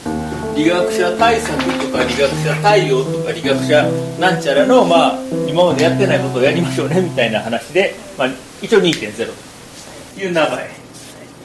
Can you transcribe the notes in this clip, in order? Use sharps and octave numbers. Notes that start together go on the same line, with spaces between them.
D#2
A3
A3
D#2
C4
D#2
D#3
D#3
E3
C2
E3
E3
C4
C4
E3
C2
F#3
C2